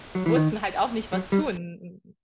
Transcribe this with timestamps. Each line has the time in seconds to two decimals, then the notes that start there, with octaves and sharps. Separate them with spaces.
0.15 F#3
0.26 E3
0.36 D#3
1.13 F#3
1.32 G3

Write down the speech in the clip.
wussten halt auch nicht, was tun.